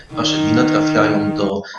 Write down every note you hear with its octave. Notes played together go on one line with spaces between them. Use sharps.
D#3